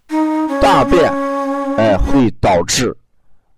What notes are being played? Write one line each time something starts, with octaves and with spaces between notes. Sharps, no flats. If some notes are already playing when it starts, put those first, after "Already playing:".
D#4
C#4
C#4
C#4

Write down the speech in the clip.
大便，哎，会导致